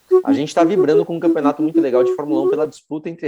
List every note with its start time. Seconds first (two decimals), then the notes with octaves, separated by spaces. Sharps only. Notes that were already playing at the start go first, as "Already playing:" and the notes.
0.11 F#4
0.27 C#4
0.60 E4
0.76 F#4
0.93 G#4
1.25 E4
1.42 C#4
1.59 D#4
1.74 E4
1.92 F#4
2.29 D#4
2.35 E4
2.43 F#4
2.50 G#4
2.57 A#4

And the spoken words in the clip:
a gente está vibrando com um campeonato muito legal de Fórmula 1 pela disputa entre